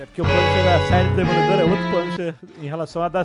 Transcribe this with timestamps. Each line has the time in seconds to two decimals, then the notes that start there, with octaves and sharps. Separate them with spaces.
0.23 F#1 D3 G#4 B4 C#5
0.89 B1 F#2
1.23 D#3 A#3 G#4
1.66 F3 E4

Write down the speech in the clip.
É porque o Punisher da série do Demolidor é outro Punisher em relação à da